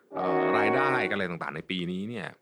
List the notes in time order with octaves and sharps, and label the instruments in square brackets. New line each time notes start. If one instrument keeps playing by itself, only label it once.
[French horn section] D#3 C#4 F#4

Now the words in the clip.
รายได้กันอะไรต่างๆ ในปีนี้เนี่ย